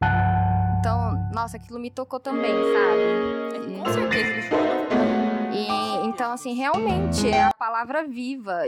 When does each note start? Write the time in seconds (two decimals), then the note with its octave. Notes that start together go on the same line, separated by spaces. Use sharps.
0.01 C2 G2 F3 F#5 A5 F#6
2.28 A#3 C#4 G#4 D#5
3.85 A#2 A3 F4 C5 E6 F7
4.11 A6 A#6 C7 D7 D#7 F#7
4.51 D#4 F#4 A4 B4 C5 E5
4.90 G#3 A3 B3 F4 F#4 C#5
5.69 G5 D6
6.74 A3
6.89 E2
7.18 G#3
7.33 G5